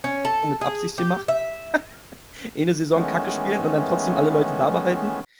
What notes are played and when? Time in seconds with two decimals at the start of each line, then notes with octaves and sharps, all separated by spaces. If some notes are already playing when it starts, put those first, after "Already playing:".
0.04 C#4
0.25 A4
0.61 G#4
0.98 G4
1.28 E5
2.95 D#3 E3 G#3 A3 B3 C#4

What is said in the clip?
mit Absicht gemacht eine Saison Kacke spielen und dann trotzdem alle Leute da behalten,